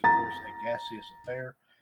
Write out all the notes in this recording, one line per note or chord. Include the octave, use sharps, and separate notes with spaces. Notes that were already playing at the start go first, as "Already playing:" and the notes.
A#5 A6